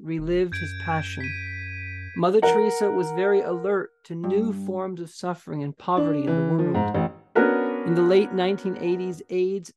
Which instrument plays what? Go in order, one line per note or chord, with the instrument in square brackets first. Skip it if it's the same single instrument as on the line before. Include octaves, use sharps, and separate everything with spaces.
[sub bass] E1
[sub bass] F#2 [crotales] G6 G#6 D7
[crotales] B6 D#7
[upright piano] A#4 F#5
[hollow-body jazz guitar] G2
[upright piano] D4
E3
F3
G#2
A1
[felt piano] B3 C#4 D4 F#4 A#4 B4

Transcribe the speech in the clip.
relived his passion. Mother Teresa was very alert to new forms of suffering and poverty in the world. In the late 1980s, AIDS